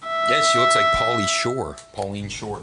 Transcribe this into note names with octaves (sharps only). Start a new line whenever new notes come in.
E5